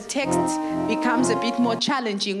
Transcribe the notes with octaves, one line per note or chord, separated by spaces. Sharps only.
F2 C3 F3 C4 D#4
F2 C3 F3
F2 C3 F3 C#4 F4
C3 F3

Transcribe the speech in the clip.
text becomes a bit more challenging